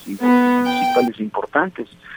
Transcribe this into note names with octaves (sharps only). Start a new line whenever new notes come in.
B3
G5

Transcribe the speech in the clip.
y, municipales importantes,